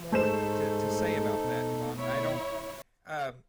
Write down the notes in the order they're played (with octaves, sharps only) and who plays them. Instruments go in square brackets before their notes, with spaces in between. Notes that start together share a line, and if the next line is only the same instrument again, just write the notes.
[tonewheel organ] G#2 G#3 G#4 [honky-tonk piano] A3 C5 E7 [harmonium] D#4 A4
[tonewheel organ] B2
[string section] E4 C#5